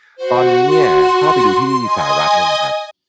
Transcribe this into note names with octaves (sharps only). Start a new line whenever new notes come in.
F#4 C5
C6
D#5 G#5 D#6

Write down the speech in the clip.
ตอนนี้เนี่ย ถ้าเราไปดูที่สหรัฐเนี่ยนะครับ